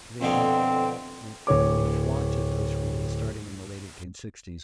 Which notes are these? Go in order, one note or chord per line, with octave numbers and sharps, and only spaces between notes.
F2 B2 D3 C4
D1 C#5 D6